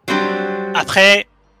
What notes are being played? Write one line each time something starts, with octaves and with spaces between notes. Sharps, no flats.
F#3 G3 C4 D4 G4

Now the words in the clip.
après,